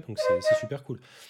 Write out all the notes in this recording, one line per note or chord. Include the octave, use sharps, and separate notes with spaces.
D#5
C5
D#5